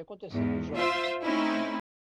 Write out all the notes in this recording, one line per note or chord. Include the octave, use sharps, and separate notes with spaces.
E2 G#2
F4 C5 E5 C6
A3 C4 C#4 D#4 E4